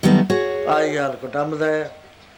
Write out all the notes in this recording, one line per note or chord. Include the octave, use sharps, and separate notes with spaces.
D#3 F#3 G3 A3 B3 D#4
F#4 G#4 C#5 F#5